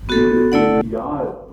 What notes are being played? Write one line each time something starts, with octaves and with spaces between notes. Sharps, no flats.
B3 F#4 A4
A3 E4 A4 D5 F#5